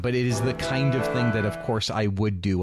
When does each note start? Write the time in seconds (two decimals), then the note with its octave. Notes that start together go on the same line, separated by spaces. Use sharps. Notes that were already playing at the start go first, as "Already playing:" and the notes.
0.28 D2 C3 E3
0.61 E3
0.95 D3 A3 D4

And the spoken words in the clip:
But it is the kind of thing that, of course, I would do.